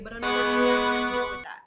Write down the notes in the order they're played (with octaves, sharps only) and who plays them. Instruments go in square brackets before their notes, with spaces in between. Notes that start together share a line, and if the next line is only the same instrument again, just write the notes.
[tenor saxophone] G#3 [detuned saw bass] B3 [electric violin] F#5 D6 [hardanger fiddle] C#6